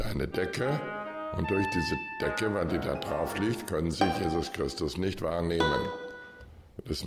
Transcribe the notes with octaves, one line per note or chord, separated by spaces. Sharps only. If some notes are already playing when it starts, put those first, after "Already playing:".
G4
G#3
D#4
A5
G#3
G1 E4 E5 F#5 F6
C4 G#4 D#7
D5 D#5 F5 G5 A5 C#6
G#2 F4 A#4 F6 A6
G5
B4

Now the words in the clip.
eine Decke und durch diese Decke, weil die da drauf liegt, können sie Jesus Christus nicht wahrnehmen. Es